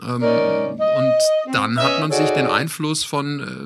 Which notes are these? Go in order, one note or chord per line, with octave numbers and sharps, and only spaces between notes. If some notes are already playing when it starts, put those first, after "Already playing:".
C#4 D#4 A#4 D5
D#5
C4
B3 C#4 D#5 E5
D#4 F#4 G#4 A4 C#5 D5